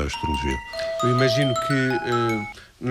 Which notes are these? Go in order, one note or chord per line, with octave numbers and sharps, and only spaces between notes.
A#5
F7
B6
E5
D#6
E5
G7
E6
F#6
G#5
E6
C#7